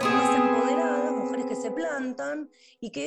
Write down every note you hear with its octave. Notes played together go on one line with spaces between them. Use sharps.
B3 C4 G#4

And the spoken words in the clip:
vez más empoderadas, mujeres que se plantan y que